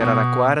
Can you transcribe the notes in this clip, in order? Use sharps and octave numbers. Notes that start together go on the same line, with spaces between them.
B2